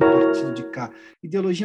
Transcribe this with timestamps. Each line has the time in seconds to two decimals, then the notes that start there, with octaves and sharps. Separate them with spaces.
0.01 E4 F#4 A#4 C#5 A#5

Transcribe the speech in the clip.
o partido de cá. Ideologia